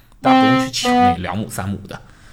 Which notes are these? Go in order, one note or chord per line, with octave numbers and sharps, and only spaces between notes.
C4
B3